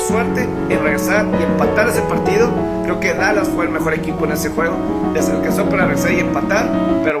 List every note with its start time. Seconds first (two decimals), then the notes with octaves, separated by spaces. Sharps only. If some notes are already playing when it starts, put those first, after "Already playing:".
Already playing: F#4 A4
0.09 F#2
0.25 C#3 E3
0.40 F#2
0.56 C#3 E3
0.71 G#2 A4 C#5
0.87 F#3
1.02 G#2
1.17 F#3
1.32 F#2 B4 D#5
1.48 D#3 F#3
1.63 F#2 A4 C#5
1.79 D#3 F#3
1.94 E2 G#4 B4
2.10 D#3
2.15 F#3
2.26 E2 F#4 A4
2.41 D#3 F#3
2.57 A2 E4 G#4
2.72 F#3
2.88 A2
3.03 F#3
3.18 G#2 D#4 F#4
3.29 C#4 E4
3.34 E3 D#4
3.49 G#2
3.65 E3
3.80 E2
3.96 D#3 F#3
4.09 E2 F#4
4.18 E4
4.26 D#3 F#3 D#4
4.42 G#2 D#4
4.57 F#3 C#4 E4
4.73 G#2 D#4 F#4
4.88 F#3 E4 G#4
5.03 F#2 D#4 F#4
5.18 D#3 F#3 C#4 E4
5.34 F#2
5.50 D#3 F#3
5.65 E2 C#4
5.80 B2 F#3
5.96 E2 D#4
6.12 B2 F#3
6.27 A2 D#4
6.43 F#3
6.58 A2 C#4 E4
6.73 F#3 D#4
6.88 A2 C#4 E4